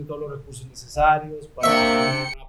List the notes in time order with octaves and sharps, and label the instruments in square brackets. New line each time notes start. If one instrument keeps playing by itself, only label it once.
[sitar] C3 D4 [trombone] A#3 [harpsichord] E5 C#6 [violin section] G5 C#7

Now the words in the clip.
de todos los recursos necesarios para generar una nueva